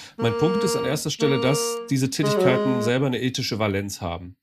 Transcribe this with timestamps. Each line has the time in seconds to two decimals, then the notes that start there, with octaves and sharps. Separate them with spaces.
0.19 A#3
1.20 A#3
2.23 G#3
2.37 F#3
2.49 G#3